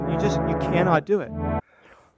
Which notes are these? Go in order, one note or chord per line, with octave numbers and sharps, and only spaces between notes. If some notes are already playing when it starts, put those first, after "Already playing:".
Already playing: D2 C#3 E3
E2 D3 A3